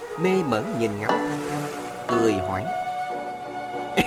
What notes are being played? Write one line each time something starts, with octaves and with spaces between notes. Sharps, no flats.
G#4
D4 A4 B4
F#3 B3 E5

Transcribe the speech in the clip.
Mê mẩn nhìn ngắm thanh thanh, Cười hỏi.